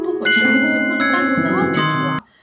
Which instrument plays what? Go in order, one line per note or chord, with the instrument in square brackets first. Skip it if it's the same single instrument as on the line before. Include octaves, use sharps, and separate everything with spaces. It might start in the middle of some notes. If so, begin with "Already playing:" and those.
Already playing: [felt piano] E4 F#4 G#4
[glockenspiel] F#6 C7 F#7
[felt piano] A3
C4
C#4
D#4
[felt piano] C#4 [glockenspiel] E6 G#6 C#7
[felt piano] C4
C#4
C4
E3
F#3
E3
[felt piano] D#3 [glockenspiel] C6 D#6 G#6 C#7 F#7
[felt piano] C3